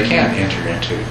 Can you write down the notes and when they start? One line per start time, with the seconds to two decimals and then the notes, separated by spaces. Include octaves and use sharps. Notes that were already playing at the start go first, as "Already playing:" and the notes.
Already playing: A#2
0.19 A2 F3 A3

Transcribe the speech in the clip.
can enter into